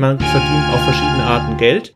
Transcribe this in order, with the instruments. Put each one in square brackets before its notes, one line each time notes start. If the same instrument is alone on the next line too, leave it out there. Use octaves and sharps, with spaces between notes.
[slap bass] D2 A2 C#3 [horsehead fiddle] F4 G4 [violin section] G#5 F6